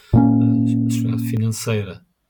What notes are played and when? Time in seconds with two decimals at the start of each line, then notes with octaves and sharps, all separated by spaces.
0.13 A#2 A#3 C#4